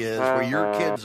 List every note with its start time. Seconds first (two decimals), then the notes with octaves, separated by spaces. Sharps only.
0.18 C3
0.52 G#2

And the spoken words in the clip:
is, where your kids